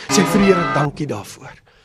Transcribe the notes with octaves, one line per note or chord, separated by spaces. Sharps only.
C3 G3
E3
D5 E5
A2